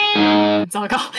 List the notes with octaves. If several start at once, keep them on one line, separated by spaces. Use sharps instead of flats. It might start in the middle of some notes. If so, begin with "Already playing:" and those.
Already playing: G#4
G#2